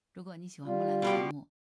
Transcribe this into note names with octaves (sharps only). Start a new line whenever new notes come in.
G3 F4
B2 F3 G4